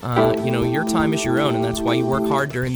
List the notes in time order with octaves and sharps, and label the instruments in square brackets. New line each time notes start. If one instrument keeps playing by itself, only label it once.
[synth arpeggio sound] A3 E4 G4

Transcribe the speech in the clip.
Uh, you know, your time is your own, and that's why you work hard during